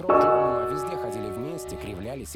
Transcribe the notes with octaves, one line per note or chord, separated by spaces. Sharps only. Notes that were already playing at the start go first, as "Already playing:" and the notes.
F#4 D5 D#5 G#5 C#6 E6